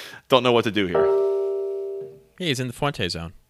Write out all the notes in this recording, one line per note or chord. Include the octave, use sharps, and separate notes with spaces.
G4 A#4 D5 E5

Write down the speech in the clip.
don't know what to do here. Yeah, he's in the Fuente zone.